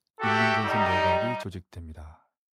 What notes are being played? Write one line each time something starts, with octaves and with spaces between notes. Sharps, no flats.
F#4 G4 A4 E5
G3 D#4